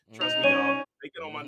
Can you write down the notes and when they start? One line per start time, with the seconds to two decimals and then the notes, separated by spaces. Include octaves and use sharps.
0.21 D#4 F7
0.44 C#4 C#5 D#7